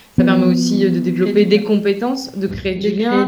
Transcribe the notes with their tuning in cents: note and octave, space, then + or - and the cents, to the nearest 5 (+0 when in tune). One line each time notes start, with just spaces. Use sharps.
F3 +0 B3 +0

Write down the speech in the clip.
Ça permet aussi de développer des compétences, de créer du lien.